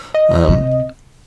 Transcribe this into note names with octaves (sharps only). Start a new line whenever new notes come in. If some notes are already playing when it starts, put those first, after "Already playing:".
D#5
C3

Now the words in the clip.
um